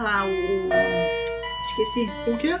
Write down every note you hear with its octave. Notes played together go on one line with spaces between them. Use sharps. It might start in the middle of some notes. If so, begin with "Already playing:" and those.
F4
A#4 E5 A#5
B5
D4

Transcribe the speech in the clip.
Lá o. Esqueci. O quê?